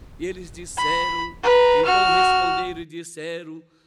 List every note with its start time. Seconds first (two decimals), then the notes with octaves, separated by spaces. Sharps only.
0.78 B5
1.44 B4 A#5
1.85 F#4 F6